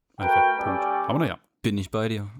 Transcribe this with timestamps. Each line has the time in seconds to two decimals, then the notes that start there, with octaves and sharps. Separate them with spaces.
0.20 A3 F#4 A#4 B4 G5
0.58 G3 C#4 A4 D5 G5 G#5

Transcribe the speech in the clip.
Einfach, Punkt. Aber naja, Bin ich bei dir.